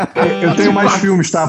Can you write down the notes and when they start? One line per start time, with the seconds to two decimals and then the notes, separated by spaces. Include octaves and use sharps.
0.16 G3 B4
0.57 D#4